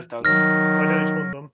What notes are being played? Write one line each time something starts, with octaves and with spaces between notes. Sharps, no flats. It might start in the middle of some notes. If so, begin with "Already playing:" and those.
D#3 F#3 F6 A#6